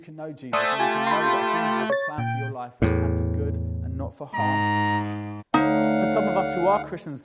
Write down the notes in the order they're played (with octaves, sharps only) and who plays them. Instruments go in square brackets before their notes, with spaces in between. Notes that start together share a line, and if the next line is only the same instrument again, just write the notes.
[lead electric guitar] A3 [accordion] C5 F#5 G#5 [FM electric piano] D5 D#6 E6
[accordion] F4 G4 [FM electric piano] G#5
[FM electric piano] B5 C6
C#5 A6
[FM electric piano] A#2 [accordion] G5
[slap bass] E2 A2
[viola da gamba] G#2 [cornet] A#5
[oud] D2 [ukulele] D#4 [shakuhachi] C#5 [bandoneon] F5 F#5